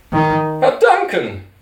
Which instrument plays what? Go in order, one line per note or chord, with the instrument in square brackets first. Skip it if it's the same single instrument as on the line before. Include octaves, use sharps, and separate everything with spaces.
[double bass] D#3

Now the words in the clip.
Herr Duncan,